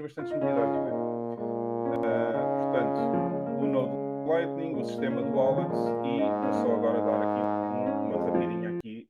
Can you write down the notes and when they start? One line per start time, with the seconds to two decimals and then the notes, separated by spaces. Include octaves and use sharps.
0.19 F4
0.30 D#4
0.41 C#3 C#4
0.57 F4
0.73 D#4
0.89 A#2 D#4
1.38 A#2 G#3
1.85 C#4
2.10 D#4
2.34 C#3 D#4
2.57 D#4
2.73 F4
2.81 D#4
2.98 A#3
3.13 F3
3.30 C#3 G#3
3.46 A#3
3.62 G#3
3.77 C#3
4.74 A#2 G#3
4.98 A#3
5.10 C#4
5.22 C#3 A#3
5.34 G#3
5.46 D#3
5.58 F3
5.69 A#2 G#3
5.86 A#3
6.18 G#2 D#4
6.30 D#4
6.42 C#4
6.54 A#3
6.67 G#2
7.62 D#4
7.86 C#4
8.10 F2 G#3
8.35 F3